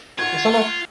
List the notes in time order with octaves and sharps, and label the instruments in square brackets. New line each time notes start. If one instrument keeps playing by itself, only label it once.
[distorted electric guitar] F4 [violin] F#5 C#6 [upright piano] G#6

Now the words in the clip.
その